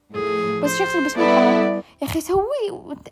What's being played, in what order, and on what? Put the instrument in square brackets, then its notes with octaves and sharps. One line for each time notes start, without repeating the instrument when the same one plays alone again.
[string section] A2 F3 A3 [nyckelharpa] G#4
[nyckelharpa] C5
[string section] G3 B3 E4 A4 [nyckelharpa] D5